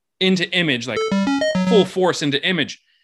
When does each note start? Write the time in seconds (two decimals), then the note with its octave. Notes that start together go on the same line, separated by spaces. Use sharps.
0.97 A4
1.12 G3
1.27 C#4
1.41 D#5
1.55 F#3
1.66 F#3